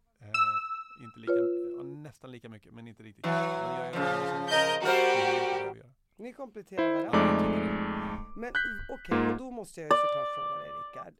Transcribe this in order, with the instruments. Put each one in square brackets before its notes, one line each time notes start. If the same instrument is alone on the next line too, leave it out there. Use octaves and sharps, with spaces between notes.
[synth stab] E6
[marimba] F4 B4 C#5
[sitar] E3 F#3
C#3 F3
[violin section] A#4 D#5 G6
[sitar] G3 A#4 C5 [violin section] F#4 G4
[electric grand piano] E4 C5
F2 G#3 A3 D#4 D5 D6
F#6 G6 B6
G#2 A#3 F4
[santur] D5